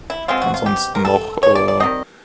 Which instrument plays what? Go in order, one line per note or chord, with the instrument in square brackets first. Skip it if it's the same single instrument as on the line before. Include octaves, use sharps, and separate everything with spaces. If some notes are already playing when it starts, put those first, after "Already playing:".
[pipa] E4
B2 G#3 C4 F4
F#4
F4
G4
A#4
A4
C#5
D5
D5
D#3 G3 C4 D#5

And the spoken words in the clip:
Ansonsten noch äh,